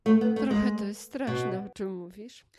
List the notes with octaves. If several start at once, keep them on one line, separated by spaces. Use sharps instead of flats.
A3
B3
A3
G#3
B2